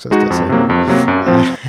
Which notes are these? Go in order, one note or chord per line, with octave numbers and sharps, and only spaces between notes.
G#3 D#4 F#4
F2
C3 F#3 A#3
F2
C3 F#3 A#3
F#2
F3 C4